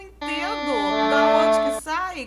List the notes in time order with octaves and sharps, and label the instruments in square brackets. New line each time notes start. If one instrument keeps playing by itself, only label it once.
[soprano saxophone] D4
[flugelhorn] A3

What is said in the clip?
entendo da onde que sai